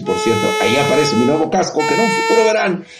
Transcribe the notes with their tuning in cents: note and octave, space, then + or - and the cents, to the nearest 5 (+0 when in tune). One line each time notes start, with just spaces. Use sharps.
A4 -35
A4 +45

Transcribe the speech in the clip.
por cierto, ahí aparece mi nuevo casco que en un futuro verán,